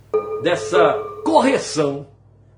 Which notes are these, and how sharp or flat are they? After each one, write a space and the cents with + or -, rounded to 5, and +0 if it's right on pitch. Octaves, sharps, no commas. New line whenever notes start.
A4 -30
A4 -40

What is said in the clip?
dessa correção